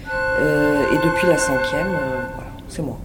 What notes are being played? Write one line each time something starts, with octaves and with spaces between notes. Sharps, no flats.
C5 A5 C#6 F#6